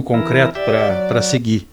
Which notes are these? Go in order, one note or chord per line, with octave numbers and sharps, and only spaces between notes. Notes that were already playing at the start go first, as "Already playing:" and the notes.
E3 E4 A#4
G4 D5 E5
F#3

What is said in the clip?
concreto para seguir.